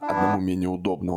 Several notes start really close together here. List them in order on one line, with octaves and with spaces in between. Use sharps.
D4 E4 E3 B3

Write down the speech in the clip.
одному менее удобно,